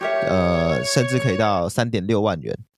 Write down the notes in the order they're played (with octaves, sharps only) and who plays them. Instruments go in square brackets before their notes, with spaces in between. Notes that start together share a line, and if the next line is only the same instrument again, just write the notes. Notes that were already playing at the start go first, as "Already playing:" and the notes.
[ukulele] G4 A#4 E5 [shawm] C#5